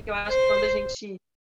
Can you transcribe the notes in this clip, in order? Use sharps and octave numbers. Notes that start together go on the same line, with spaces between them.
C5